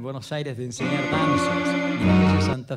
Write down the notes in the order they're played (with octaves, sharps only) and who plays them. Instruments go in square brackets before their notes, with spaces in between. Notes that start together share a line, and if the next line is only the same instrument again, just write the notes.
[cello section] F3 C#4 D4
[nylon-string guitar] C#5
[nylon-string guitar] F#2 G#3 [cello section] D#4 F#4 A#4